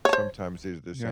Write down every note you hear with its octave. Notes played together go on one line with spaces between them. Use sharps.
C5 C#5 A5